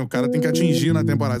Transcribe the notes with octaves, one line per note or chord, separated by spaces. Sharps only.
B3
E3
A2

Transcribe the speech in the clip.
O cara tem que atingir na temporada.